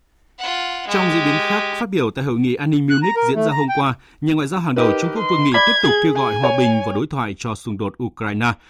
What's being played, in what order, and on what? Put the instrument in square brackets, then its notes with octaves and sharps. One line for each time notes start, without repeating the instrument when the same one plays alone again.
[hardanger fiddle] F4 F#5
G#3 G4
[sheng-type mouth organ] F#6
A#5
A#4
A3
A#5
G5
[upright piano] D#4 A#4 B4 [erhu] G4
[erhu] C6
[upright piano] D5 B5 B6 [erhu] G#6
[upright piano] G#4
[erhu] G#5
[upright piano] C#5